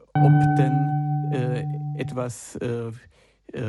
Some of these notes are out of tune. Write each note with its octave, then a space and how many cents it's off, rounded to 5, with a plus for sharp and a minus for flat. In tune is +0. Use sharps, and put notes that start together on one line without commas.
D3 +0 F#5 +45